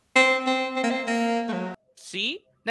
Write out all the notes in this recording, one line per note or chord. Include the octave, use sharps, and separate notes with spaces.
C4
C4
C4
A#3
C4
A#3
A3
F#3